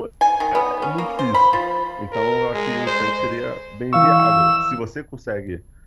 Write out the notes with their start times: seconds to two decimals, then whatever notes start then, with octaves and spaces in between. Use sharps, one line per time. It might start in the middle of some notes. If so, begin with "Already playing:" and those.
0.21 G#5
0.40 D#3
0.55 B3
0.82 C#4
0.98 A#3
1.19 C5
1.34 B5
1.53 F3
2.12 A#4
2.54 G#3
2.86 C5
3.93 E3 F5 C#6 E6